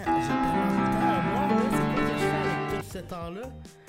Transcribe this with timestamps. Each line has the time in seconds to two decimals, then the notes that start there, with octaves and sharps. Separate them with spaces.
0.06 E2
0.29 C4
0.54 G3
0.77 C3
1.01 E2
1.25 G3
1.49 A3
1.72 D3
1.96 D3
2.20 G4
2.44 G4